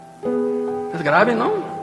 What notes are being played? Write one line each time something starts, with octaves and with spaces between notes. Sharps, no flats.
B3 G#4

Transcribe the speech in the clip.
Es grave, ¿no?